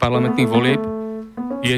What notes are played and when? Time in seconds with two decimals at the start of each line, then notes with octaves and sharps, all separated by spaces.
0.14 A3
0.27 B3
0.40 A3
0.54 B3
0.68 A3
1.37 B3
1.51 C#4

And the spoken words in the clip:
parlamentných volieb. Je